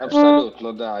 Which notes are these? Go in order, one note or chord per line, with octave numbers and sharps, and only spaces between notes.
D4